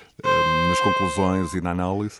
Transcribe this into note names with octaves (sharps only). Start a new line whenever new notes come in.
C5